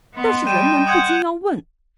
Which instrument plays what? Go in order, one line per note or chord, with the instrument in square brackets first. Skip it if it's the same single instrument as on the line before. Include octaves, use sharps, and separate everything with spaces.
[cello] B3 [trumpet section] D#5 C6
[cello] G3 [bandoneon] G5 [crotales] G6 D#7 E7
[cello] F#5 [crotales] D#6 G6 G#6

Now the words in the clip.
但是人们不禁要问：